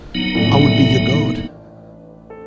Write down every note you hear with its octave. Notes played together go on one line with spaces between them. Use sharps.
F#3 B3 D#4
D#1 C2 A2